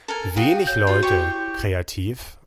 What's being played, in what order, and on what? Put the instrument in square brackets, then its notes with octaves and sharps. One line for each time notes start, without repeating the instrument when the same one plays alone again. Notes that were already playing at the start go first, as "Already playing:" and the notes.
[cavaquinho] A4 A#4 G#5
[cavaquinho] F#4 G#4 G5 [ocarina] F5
[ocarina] C#5 [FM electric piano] G6
[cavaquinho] F4 B4 [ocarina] F#4
[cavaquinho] G4 C#5 C#6
[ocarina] E4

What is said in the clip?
wenig Leute kreativ.